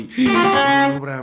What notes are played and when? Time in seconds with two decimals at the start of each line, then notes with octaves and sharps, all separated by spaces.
0.26 G4
0.35 F4
0.44 G4
0.53 C#4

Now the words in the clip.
Y era una obra